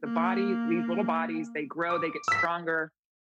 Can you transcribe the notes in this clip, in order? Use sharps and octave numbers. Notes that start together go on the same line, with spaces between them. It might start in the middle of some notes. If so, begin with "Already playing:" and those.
A#3
D6
E6 B6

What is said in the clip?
The body, these little bodies, they grow, they get stronger